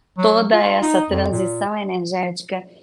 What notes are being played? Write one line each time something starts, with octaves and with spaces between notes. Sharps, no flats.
F#3
F4
D#4
F2
A#2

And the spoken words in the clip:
toda essa transição energética